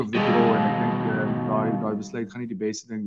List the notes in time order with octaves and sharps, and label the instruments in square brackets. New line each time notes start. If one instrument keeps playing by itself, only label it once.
[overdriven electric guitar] D#2 B2 [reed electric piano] G3 G#3